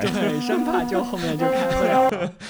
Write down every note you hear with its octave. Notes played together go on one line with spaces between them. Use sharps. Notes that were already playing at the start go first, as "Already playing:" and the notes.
Already playing: B3
C4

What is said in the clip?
对，生怕就后面就开不了了。